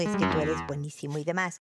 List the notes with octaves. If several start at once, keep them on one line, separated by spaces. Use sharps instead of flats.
G#3
G3
F#2
E2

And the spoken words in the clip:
es que tú eres buenísimo y demás.